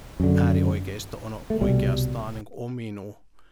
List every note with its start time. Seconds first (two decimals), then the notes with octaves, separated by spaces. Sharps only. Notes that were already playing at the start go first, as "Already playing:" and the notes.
0.20 F#2 D3
1.50 A3
1.61 C2 B2 G3